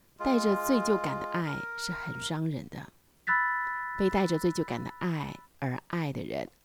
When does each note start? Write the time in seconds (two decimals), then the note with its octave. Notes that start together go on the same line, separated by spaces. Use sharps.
0.20 G#3 F4
1.46 A#4
3.27 B5 E6 F#6 A6 B6